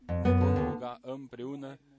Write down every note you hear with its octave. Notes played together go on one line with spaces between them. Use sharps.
F2
F#2 B3
D3
D#2